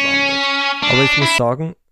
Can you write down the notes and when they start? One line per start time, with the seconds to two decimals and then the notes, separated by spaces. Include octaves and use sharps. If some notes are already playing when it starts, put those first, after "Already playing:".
Already playing: C#4
0.83 D4
1.22 E4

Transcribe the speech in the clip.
lang wird. Aber ich muss sagen,